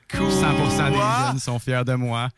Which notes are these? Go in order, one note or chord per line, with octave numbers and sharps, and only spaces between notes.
F1 C#3 F3 C#4 D#4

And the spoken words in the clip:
100% des jeunes sont fiers de moi.